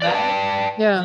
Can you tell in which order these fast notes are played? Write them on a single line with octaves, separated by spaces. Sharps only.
D5 B4 A#5 A5 G5